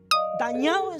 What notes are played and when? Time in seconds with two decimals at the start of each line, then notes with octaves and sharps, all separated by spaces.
0.11 D5 D#5 F5 D#6
0.54 G#4 A4 F#5